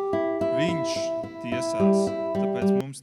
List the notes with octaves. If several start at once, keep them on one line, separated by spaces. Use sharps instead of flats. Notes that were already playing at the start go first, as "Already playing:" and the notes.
Already playing: G4
E4
E4
E4
E4
E4
E4
G3
E4
G3
G3